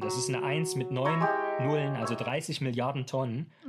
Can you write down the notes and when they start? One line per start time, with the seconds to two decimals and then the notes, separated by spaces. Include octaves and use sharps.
0.01 F#3
1.05 E4 C#5 A#5
1.20 G#3 G4
2.02 C#5 E5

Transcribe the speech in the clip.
Das ist eine 1 mit 9 Nullen, also 30 Milliarden Tonnen.